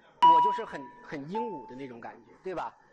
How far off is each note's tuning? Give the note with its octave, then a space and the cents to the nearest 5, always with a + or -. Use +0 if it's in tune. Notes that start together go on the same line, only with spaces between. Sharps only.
B5 -25
A5 +0